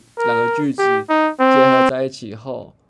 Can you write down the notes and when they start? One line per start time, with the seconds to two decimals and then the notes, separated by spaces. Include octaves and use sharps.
0.18 A#4
0.79 G4
1.10 D#4
1.40 C4